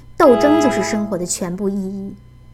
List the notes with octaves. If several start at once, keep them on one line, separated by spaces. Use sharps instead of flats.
A2 G#3 E4 G#4